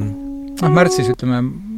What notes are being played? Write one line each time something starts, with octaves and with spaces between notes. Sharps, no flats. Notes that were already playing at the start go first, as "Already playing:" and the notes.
Already playing: C#4
F#4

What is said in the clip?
-hmm. noh, märtsis ütleme,